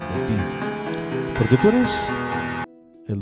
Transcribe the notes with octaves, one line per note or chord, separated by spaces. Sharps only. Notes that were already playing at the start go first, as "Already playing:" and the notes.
Already playing: D2 F3
C3
D2
G#3
E3
C3
C2
E2
G#3
B2
E2